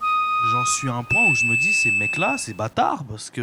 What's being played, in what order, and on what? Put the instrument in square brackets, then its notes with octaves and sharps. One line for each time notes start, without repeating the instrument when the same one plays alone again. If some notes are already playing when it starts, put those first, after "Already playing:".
[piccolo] D#6
E7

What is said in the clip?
J'en suis à un point où je me dis, ces mecs-là, c'est bâtard, parce que